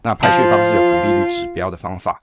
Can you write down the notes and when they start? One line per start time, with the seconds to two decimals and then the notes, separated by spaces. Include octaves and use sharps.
0.23 F3 F4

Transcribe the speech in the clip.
那排序方式有股利率指标的方法。